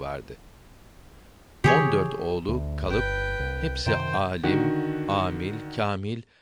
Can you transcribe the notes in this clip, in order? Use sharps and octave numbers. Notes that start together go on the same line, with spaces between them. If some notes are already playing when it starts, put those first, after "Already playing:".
C#3 E3 F3 G4 G#4 C#5
D2
G1 B4 G5
C2
F#2 C3 D#3 C5 G5
D3 D#3 F#4